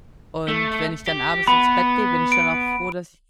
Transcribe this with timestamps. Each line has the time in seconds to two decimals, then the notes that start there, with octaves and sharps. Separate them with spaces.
0.49 A3
1.08 G4
1.48 B3 B5
2.32 D7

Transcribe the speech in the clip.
Und wenn ich dann abends ins Bett gehe, bin ich schon auch froh, dass ich